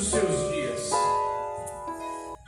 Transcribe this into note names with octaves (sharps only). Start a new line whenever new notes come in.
F#4 C5 D5
G#4 B4 F5 A5
E4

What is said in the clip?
os seus dias.